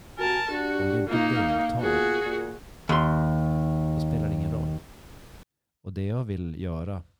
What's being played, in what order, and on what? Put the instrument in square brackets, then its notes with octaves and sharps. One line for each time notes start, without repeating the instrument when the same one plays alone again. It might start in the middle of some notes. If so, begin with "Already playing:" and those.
[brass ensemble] C3 F#4 G#5 [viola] A#4 A5
[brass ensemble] D4 G4 [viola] F#4
[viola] A#3 D#4 [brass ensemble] F4
[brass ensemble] F5
[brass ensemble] B2 A#3 F4 [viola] F#4 G#4
[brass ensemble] A#2
[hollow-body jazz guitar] D#2 C6